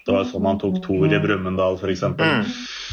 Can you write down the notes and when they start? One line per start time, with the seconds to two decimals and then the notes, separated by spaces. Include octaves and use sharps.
0.07 B3
0.37 G#3
0.67 F#3
0.96 D#3
1.86 F#3
2.00 C#3
2.16 D#3
2.30 G#3
2.45 B3